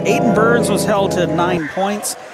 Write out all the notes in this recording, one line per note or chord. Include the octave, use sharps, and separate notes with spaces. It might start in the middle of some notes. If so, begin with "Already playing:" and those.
Already playing: F2 C#3 E3 G3
F5
F2 C#3 E3 G#3